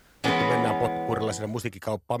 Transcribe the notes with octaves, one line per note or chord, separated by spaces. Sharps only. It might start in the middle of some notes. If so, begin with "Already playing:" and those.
E3 G#3 B3 C#4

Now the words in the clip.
että mennään potkurilla sinne musiikkikauppaan.